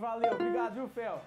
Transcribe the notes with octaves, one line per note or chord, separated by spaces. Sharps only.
F5
B4
F4